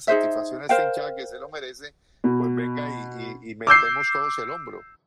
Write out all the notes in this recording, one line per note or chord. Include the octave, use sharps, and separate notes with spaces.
D#4 G#4 C5 E5
A#4 C5 F5 G5
B2
D6 E6 G6 C7